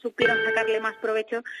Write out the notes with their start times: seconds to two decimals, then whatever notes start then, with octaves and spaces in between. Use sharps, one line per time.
0.22 A4 G6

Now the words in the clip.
supieron sacarle más provecho